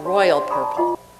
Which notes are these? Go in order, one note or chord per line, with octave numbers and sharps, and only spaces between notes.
D4 C#5 C6
D4 C5 D5
C6
D5 G#5 A#5 B5 C#6 D#6
A5
F4 D#5 F#5 D6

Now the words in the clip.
royal purple,